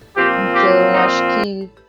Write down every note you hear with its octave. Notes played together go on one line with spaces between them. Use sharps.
A#2 F3 C4 G4
G4
D#4